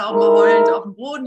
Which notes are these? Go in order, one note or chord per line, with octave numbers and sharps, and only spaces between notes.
G#3 D#4 E4 A4 A#4